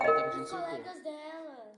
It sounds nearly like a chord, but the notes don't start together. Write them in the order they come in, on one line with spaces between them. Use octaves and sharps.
G5 D#5 A#4